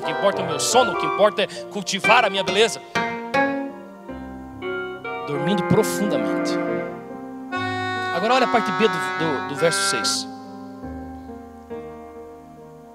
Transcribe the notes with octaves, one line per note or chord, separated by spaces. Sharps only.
B3 G4 A#4 C5 E5 B5
G2 C3
B2 D3 D5 E6
E3 A3 D5 F6
G4 B5 C#6 D6
G4
F5
A#3
C#4
F#4 C#5 F6
A#4 E5 F#5 D6
F3 C5 G#5
D4 A#4 E5
F#4
F#3
G3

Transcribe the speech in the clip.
que importa é o meu sono, o que importa é cultivar a minha beleza. Dormindo profundamente. Agora olha a parte B do, do, do verso 6.